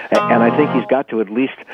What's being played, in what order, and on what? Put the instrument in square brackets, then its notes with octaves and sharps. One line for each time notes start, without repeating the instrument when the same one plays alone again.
[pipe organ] C3 F3 A#3 [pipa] G#3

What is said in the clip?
and I think he's got to at least